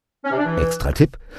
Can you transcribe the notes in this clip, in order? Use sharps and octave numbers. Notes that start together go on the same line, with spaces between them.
C#4
C3
D4
E3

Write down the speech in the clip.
Extra Tipp.